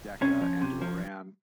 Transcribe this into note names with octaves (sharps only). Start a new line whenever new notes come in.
C3 C#4
F3
C3
F3